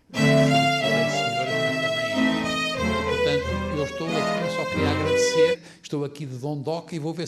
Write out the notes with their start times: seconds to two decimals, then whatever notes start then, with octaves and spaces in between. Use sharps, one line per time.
0.16 D3 F3 A3 C4 E5
0.49 F5
0.81 D3 G3 A#3 C#4 E5
1.15 F5
1.47 C3 D#3 F#3 A3 C4 E5
2.12 E3 A3 C4 D#4
2.44 D#5
2.77 E2 C#3 F#3 A3 C5
3.09 B4
3.42 E2 B2 G3 C5
3.75 C#5
4.08 E3 G#3 B3 D4 F4 D#5
4.40 C5
4.73 F#2 D#3 G3 C4
5.05 B4